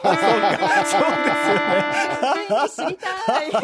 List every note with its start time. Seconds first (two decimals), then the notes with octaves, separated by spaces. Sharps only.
0.11 D4 E4
0.58 E4
0.64 D#4
0.72 D4 E4
2.34 E4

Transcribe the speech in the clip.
そうか、そうですよね。ついに知りたい。